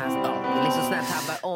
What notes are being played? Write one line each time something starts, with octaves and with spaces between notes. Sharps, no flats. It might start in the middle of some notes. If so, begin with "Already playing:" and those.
Already playing: B2 B3 C4 E4
G3
B3 C4
B2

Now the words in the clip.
här, ja. liksom såna här tabbar